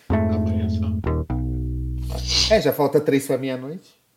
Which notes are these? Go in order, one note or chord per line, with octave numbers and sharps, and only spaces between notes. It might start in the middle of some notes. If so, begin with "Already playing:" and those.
F2 G#2 A3
D#1 D#2
B1